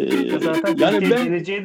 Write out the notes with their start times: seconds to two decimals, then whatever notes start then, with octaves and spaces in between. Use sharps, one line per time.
0.11 D#4
0.16 C#4
0.29 D#4
0.41 E4
0.53 E4
0.66 E4
0.78 E4
0.91 D#4
1.04 C#4
1.16 B3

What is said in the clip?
ya zaten yani Türkiye ben geleceği